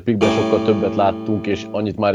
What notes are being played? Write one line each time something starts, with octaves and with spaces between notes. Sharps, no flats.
A2 G3 C#4 G#5 A#5 D6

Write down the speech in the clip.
pickben sokkal többet láttunk, és annyit már